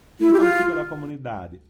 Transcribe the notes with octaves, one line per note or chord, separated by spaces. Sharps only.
E4
G4
F4